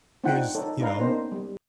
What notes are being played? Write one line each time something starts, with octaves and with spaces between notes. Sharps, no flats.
C4 D4 D#4 F4 F#5 G5
D#4 A4 C#5
D4 D#4 B4 F5 A#5
A#3 B3 C#4 D#4 C5
G3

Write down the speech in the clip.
his, you know,